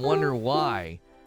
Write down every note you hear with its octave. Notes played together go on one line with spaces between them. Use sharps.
G#4
G4
F4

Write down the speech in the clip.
wonder why